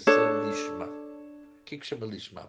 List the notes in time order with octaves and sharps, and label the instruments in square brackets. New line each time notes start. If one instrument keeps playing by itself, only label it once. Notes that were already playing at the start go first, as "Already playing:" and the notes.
[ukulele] D4 A4 C#5